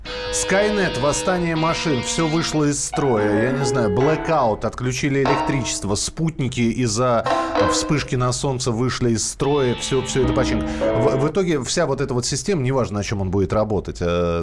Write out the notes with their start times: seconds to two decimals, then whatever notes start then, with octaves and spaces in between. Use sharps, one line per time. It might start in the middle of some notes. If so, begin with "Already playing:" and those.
0.06 D#4 G#4 B4
1.56 A#3
2.94 C2 F#5
3.16 G3 A3 D#4 G#4
3.32 E2 C#3 C#5
3.46 C#3 B3
3.61 G#4
4.00 D3 E4 E5 F#5
5.25 D#3 A3 A#5
7.26 C4 E4
7.55 D#4 B4 C5
9.43 D2 A5
10.23 B1 D#4 B4 D#5
10.81 A2 A3 B4 C#5 E5 A#5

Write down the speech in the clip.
Skynet, восстание машин, все вышло из строя. Я не знаю, blackout, отключили электричество, спутники из-за вспышки на солнце вышли из строя, все, все это починка. В, в итоге вся вот эта вот система, неважно, на чем он будет работать, э,